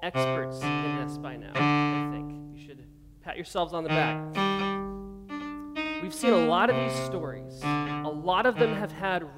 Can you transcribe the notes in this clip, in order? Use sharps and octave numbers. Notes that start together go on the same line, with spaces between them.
C3
D3
D3
D#3
G3
D4
D#4
A#3
C3
D3
D#3